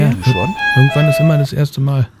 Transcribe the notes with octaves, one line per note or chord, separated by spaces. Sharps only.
A5
G#5
E5